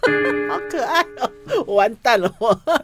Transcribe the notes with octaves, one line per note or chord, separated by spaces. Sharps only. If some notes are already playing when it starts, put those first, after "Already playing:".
D4 G#4